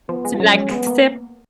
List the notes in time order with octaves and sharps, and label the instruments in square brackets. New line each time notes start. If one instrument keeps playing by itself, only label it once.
[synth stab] F3 [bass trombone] B3
[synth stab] G#3
F3
[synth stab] F#3 [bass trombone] C#4
[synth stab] G#3
[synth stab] G#3 [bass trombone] B3
[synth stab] A#3